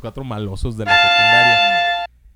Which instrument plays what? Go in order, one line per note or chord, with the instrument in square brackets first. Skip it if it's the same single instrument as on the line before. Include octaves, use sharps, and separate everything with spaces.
[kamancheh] F5 A5